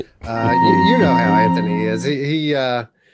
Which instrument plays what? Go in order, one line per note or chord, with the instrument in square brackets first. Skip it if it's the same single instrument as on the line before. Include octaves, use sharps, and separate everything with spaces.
[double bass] F3 C4 [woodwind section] A#5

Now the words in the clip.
Uh, you, you know how Anthony is. He he uh,